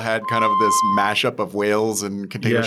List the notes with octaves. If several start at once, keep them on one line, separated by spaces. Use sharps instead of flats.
C6